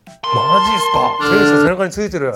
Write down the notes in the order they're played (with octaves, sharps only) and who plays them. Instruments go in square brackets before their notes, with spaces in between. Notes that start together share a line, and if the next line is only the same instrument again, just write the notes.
[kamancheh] A#4 A5 [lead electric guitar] C6
[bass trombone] D3 [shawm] D4 [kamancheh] F6